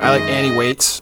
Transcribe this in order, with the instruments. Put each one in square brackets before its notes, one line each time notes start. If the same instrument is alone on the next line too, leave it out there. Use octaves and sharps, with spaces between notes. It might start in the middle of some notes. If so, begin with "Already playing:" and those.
Already playing: [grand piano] F#2 D#3 G#3 [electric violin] D#5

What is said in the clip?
I like Annie Waits.